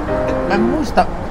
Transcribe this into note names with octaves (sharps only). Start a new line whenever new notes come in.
C3 D#5
C4
F3